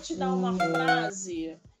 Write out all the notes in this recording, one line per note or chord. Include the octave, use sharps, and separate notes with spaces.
F#3
E3 F5
F5
F#5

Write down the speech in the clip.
te dar uma frase